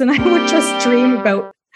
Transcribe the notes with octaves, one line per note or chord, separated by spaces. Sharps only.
G3 A#3 C4 D4 G4 G5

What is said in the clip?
And I would just dream about